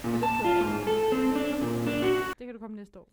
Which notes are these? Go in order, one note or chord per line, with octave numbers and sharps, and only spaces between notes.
A#2
A5
F4
G#2
A4
C4
D4
A#2
D4
F#4